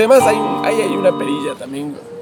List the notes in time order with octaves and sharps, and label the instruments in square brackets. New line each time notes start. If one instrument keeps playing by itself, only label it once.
[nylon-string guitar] D3 [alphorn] A#3 [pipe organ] G4 B5 D#6 [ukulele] G5 A#5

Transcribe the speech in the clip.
además hay, un, hay, hay una perilla también.